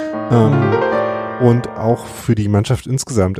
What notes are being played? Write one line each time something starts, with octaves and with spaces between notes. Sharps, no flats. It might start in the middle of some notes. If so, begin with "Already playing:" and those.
Already playing: D#4
A2
A3
A2 F4
G4
A3 A#4
C5
A2 D5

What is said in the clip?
Ähm, mhm und auch für die Mannschaft insgesamt.